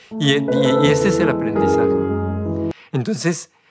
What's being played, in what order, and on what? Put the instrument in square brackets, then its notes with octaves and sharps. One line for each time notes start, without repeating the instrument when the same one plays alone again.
[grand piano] A3
C#3
A3 B4
C5
C#3 A4 B4
E2
E3
G#3
E3
F#2 G#4 A#4
F#2
F#2
G#3
G#3
E3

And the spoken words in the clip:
y, y- y ese es el aprendizaje. Entonces,